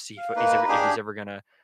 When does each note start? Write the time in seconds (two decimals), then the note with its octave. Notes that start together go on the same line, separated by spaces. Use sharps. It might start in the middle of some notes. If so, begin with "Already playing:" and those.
0.18 F5
0.36 A#3 D#4 B4
0.68 D4 G4 G#4